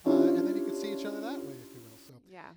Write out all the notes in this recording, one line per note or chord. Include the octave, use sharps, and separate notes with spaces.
C#4 D4 E4 F4 G4 C#5